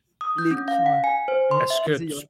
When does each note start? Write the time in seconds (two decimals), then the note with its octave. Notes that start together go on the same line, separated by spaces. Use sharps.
0.21 D#6
0.38 G6
0.51 C#4
0.68 F5
0.86 F#5
1.04 G#5
1.28 C5
1.51 C6
1.70 E5